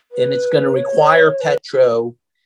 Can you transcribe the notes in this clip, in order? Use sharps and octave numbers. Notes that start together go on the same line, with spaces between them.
B4
C#5
B4